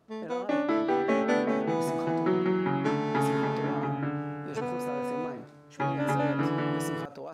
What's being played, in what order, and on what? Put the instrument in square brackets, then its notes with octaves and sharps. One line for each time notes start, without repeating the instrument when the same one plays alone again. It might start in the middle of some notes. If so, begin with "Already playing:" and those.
[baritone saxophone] A3
B3
[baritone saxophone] C#4 [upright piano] D4
[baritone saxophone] A3 [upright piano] E4
[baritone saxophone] B3 [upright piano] G4
[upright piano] A3 [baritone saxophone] C#4
[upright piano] B3 [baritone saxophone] D4
[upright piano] A3 [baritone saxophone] C#4
[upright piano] E3 [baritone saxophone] B3
[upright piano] E3
E3
F#3
F#3
C#3
[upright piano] D3 [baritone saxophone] A3
[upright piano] C#3
C#3
D3
C#3
D3
[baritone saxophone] A3
B3
[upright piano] C#3 [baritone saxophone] C#4
[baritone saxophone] D4
[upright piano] C#3
[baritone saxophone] D4
[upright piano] D3 [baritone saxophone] E3
[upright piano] D3